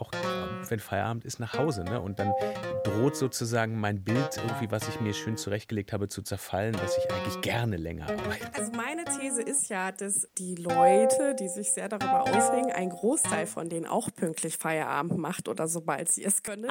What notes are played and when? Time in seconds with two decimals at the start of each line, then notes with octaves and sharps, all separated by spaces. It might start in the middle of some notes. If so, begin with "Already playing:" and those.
0.13 F3
0.23 F#3
1.54 A#3
1.87 C#4
2.19 C4
2.41 G#3
2.55 F#3
2.63 F3
2.85 D#3
4.09 F3
4.15 D#3
4.38 D#3
4.48 C#3
4.81 D#3
6.73 D#3
6.77 F3
7.10 F#3
8.08 G#3
8.18 F#3
8.24 G#3
8.41 A#3
8.57 G#3
8.74 A#3
9.06 C#4
10.69 C4
12.01 C4
12.26 C4
12.33 A#3
13.24 F#3
13.32 G#3